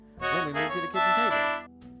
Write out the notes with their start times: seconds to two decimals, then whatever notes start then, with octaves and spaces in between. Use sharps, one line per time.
0.22 F#4 C#5 D#5
0.55 A3 A#3 G#4
0.69 C#5
0.95 D4 E5 A5
1.30 D4 E4